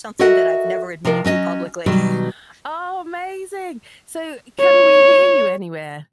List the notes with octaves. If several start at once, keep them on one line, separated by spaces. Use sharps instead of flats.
F#4 A4 A#4 D#5 E5 F#5
C3 F3 D#4 A#4
F#3 C#4 D#5
B2 D#3 F#3 G3
C#5